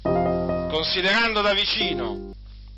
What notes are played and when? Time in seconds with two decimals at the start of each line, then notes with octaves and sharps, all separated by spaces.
0.05 F2 C3 F3 D#5
0.16 F5
0.26 D#5
0.49 D#5
1.80 G2 G3 F4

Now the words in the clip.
considerando da vicino